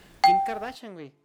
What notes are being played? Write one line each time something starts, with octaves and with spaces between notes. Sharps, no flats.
G5